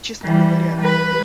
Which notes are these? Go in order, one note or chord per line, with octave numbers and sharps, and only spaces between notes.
E3 G3
B4